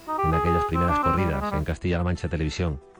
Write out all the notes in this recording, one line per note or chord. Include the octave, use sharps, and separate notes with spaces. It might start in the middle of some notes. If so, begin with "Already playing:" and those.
D#4
G4
G#4
G#4
C4
D4
C4
G3
G3
G#3
G3